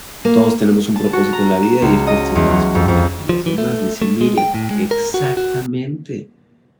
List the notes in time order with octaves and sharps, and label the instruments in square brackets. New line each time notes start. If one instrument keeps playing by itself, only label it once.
[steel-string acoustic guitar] A#3
[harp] A5
F#4
A#5
E7
C#2
D#5
E2
F#3
F2
F2
[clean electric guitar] F3
E3
A3
A3
G#3
G5
A2
G#3
A#4
F#4
F#4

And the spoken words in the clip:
Todos tenemos un propósito en la vida y es cuestión de respetar a los demás, dice Miriam. Exactamente.